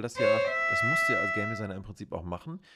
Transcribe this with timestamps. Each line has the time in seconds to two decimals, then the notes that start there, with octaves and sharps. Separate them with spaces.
0.17 C5 C#5
0.49 E5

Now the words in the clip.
das ja, das musst du ja als Game Designer im Prinzip auch machen,